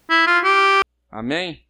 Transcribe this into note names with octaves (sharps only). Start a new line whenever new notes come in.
E4
F4
G4